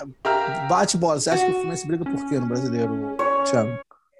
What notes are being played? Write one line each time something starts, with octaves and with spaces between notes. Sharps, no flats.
G4 A#4 E5 F5 A#5 F6
F#4
C#4
C#5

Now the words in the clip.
bate bola. Você acha que o Fluminense briga por quê no brasileiro, Thiago?